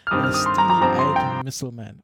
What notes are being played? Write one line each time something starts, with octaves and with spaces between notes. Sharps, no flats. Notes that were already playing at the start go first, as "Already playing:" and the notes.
F6
G2 D#3 C4 D#6
F6
D#6
C6
A#5
A#5
G2 F3 C4 A#5
C6
G5